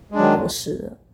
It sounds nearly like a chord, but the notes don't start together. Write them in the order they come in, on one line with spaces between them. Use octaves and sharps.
G#3 D4 F#3 D#3